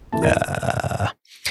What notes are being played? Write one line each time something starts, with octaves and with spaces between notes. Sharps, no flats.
D2 C3 E3 A3 A5
A#4